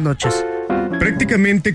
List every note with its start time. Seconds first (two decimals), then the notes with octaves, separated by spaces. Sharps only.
0.22 F4 F#4 A4 C5 F#5
0.70 G3 B3 C4 F4 F#4 C5
0.90 F3 C#4 E4 G#6
1.16 C#2 G#2 C#3 G3 G#3